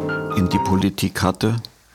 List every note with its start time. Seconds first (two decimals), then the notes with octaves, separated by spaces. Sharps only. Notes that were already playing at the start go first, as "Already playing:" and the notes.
Already playing: G2 D#3 A3 C4
0.09 F6
0.30 D#6
0.51 C3 G3 C4 A#5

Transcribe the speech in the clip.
in die Politik hatte,